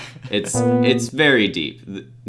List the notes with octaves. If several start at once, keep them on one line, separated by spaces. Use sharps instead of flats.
A#2 B3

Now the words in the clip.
it's it's very deep.